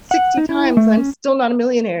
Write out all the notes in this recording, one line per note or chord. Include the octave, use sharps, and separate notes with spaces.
F#5
D#4
E4
A3
C#4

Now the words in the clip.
60 times. And i'm still not a millionaire.